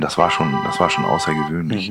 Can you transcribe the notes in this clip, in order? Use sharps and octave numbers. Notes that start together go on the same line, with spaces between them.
G4 B5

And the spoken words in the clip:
Das war schon, das war schon außergewöhnlich.